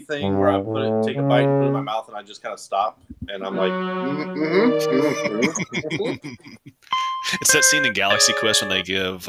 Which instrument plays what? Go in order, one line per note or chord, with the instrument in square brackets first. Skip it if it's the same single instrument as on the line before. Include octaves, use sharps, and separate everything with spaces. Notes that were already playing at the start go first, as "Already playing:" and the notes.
[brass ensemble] G2
A2
C#3
[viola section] F#3
D#3 D5
[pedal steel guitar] C6
C5
G#4 C#5 D5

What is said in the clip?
thing where I put it, take a bite and put it in my mouth, and I just kind of stop, and I'm like, mm-hmm, mm-hmm. It's that scene in Galaxy Quest when they give